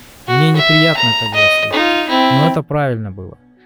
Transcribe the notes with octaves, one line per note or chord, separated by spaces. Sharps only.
F#4
E5
A#5
D#5
D#4 F4
C4 E4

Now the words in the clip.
Мне неприятно это было слышать, но это правильно было.